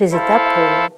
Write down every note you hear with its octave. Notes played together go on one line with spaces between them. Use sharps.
E4 A4 C5 F5